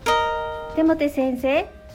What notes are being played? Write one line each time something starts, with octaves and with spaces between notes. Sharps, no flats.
A#4 D#5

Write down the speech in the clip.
テモテ先生